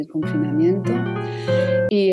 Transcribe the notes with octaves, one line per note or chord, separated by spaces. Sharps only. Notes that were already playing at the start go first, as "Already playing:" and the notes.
B2 F#3 A3 F#4
A#2 F#3 A3 F4
F#4
G4
G#4
A2 F#3 A#3 C5
C#5
C5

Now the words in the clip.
el confinamiento. Y